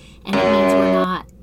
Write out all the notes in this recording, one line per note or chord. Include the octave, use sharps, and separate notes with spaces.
F#2